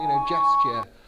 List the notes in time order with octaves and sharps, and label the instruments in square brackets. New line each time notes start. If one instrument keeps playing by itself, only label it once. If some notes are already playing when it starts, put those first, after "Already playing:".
Already playing: [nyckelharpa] D#4 [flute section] G#5
[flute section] C#6